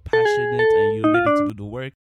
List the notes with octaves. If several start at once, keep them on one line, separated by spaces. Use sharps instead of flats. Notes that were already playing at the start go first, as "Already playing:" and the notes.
A4
G#4
A4
D#4
F4
D4